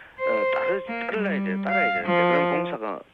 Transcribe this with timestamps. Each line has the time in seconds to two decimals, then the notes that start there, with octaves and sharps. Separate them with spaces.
0.20 C5
0.87 A#3
1.16 G3
1.70 F5
2.05 F3